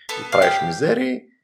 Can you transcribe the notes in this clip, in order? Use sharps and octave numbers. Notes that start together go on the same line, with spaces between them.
B3 A4
F5
G4 G5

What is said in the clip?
и правиш мизерии,